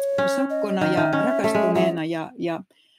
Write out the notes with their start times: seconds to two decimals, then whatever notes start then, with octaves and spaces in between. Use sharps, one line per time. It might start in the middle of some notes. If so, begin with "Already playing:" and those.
Already playing: C#5
0.18 C#4
0.50 D#5
0.81 D#3 D#5
0.97 D#3 E5
1.13 C#4 D#5
1.28 E5
1.44 A3 E5
1.55 G#3
1.75 F#3 E5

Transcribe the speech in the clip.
sokkona ja rakastuneena ja, ja